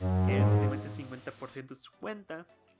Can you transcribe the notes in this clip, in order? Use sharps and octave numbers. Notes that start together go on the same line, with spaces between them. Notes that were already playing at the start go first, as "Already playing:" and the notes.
Already playing: F#2
G2
G#2